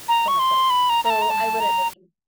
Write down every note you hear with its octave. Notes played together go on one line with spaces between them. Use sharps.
A#5
C#6
C6
B5
A#5
A#5
A5
A#5
A5
A#5